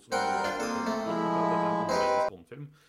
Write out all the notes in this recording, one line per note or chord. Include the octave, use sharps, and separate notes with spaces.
G3 C4 A#4 F#5 G5 G6
D4 F4
A#3 C4 A4 D#6
A3
F3 G#3 E4
C4 D#4 G4 B4